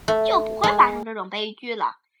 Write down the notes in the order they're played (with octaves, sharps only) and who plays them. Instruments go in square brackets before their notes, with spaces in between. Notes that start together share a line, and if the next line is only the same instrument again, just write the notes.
[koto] A3
G#3